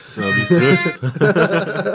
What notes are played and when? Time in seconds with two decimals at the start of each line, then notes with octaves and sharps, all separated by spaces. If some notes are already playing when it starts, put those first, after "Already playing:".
0.20 D#5
0.58 F4